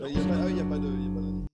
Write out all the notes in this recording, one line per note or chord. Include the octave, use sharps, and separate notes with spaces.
F#1 F#3 C#4 D4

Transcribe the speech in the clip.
Non, Il y a pas, d'indice.